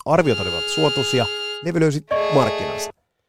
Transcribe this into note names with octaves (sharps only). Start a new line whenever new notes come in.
G#4 F6
A3 G#4 D5 D#5 C#6